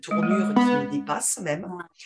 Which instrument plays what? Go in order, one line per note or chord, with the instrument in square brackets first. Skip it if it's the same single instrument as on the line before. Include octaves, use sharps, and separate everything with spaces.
[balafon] G#3
A3
G#3
[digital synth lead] B3